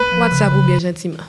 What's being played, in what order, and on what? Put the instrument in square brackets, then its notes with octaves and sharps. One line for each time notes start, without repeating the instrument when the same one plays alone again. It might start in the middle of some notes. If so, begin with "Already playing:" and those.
Already playing: [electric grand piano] B4
[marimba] F3
C#3
C#3